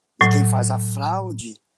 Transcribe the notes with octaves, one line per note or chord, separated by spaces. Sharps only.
A2 F#3